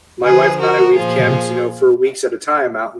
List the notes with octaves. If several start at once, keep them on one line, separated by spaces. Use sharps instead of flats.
D3 F3 G#4 B4
F#4 A#4
A#2 F3 F4 G#4